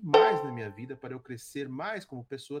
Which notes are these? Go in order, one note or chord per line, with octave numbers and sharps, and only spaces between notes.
A4 C5 G5